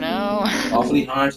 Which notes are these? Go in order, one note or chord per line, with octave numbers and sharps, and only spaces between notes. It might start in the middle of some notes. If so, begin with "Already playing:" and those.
Already playing: B3 C#4
A3
A3
C4 D4
B3
A#3 F#4
A3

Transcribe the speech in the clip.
know. Awfully hard.